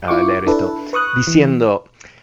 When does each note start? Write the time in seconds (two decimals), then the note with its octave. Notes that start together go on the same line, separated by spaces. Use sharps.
0.08 E4 F4 C#6 D6
0.46 D4 E4 A4 B4
0.93 B4 C#6 D#6 F#6
1.27 E3